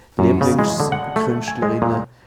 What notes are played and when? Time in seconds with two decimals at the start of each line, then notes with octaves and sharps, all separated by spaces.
0.19 F#2
0.41 C#3
0.59 G#3
0.80 D3
0.92 F#5
1.16 A3
1.48 G#5
1.62 G#3
1.82 A#2